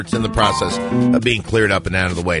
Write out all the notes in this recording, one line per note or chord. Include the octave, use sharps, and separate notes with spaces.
A3
D2 G5 A#5 C6
G3 A#3 B4
B2 A3